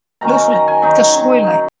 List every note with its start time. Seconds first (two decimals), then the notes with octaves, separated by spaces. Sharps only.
0.21 D#3 F#3 C#4 A#5
0.37 A#5
0.52 A#5
0.68 G#5
0.82 D#3 F#3 D#4
1.44 F#3 D#4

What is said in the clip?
לא יכולה. התקשרו אליי,